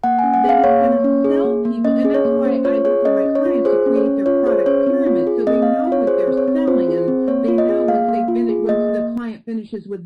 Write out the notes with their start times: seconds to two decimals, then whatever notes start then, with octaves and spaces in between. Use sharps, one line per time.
0.04 A#3 F#5
0.19 C#4 G#5
0.34 F#5
0.44 G#4 F5
0.64 A#3 C#5
0.84 A#3
1.04 C#4
1.24 G#4
1.45 A#3
1.65 A#3
1.84 C#4 D#5
2.05 G#4
2.14 C#5
2.25 A#3
2.45 C#4 C5
2.65 F4 C#5
2.85 G#4 C#5
3.05 C#4 D#5
3.25 C#4
3.35 C#5
3.45 F4
3.65 G#4 C5
3.86 C#4
3.96 C#5
4.06 C#4
4.26 F4 C#5
4.46 G#4 C5
4.66 C#4 C#5
4.86 C4
5.06 F4
5.27 G#4
5.47 C4 D#5
5.62 C4 F5
5.87 F4 C#5
6.07 G#4 C5
6.27 C4
6.37 C#5
6.48 C4
6.67 F4 C5
6.88 G#4
6.98 C5
7.08 C4
7.28 A#3 C#5
7.48 F4
7.58 D#5
7.69 G#4
7.88 A#3 F5
8.08 A#3
8.28 F4
8.49 G#4
8.69 A#3 D#5
8.89 A#3